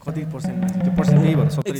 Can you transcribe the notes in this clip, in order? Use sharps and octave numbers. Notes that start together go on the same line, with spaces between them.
D#3
F#3
F#3
F3
F#3
D3
D#3
D#3
D3